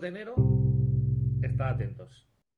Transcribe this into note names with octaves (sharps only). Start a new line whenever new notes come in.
C2 A2 C3